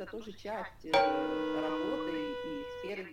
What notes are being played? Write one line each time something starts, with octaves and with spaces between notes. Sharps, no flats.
D#3 A#4 B4 C#5 G5 D7